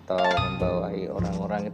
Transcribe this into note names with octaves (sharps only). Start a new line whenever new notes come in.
F5
A5
F5
D#6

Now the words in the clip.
atau membawahi orang-orang